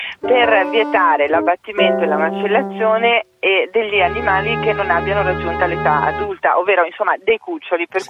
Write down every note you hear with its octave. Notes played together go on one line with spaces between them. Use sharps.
D4 G4 F5
C#5 B5 F#6
D#4 G#4
G3 F#4 C5 E5
D#2 G#4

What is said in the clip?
per vietare l'abbattimento e la macellazione degli animali che non abbiano raggiunta l'età adulta, ovvero insomma dei cuccioli, per Sì.